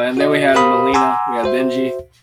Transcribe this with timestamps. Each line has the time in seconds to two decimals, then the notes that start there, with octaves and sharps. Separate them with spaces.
0.17 F#4 D#5
0.55 G4 A#4 C5 F5 B5 D#6
0.94 F#5 G#5 A#5 C6 D6 E6
1.44 F#4 C5 E5